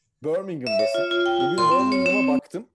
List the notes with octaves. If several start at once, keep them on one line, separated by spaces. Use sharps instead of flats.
E5
C#5
F4
F4
G5
F4
C6
C4
C#5
C4